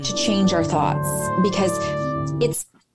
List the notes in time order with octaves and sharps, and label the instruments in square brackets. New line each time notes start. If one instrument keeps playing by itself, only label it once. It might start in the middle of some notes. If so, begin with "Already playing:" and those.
Already playing: [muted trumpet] D5
[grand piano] E3 B3 D4
G2
E3 B3 D4
D2
D3 F#3 A3 D4
[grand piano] D2 [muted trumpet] C5
[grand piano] D3 F#3 A3 D4
[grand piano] A2 [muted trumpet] C5
[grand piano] F#3 A3
[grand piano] A2 [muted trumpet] D5
[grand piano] F#3 A3
D2
C3 E3
D2
C3 E3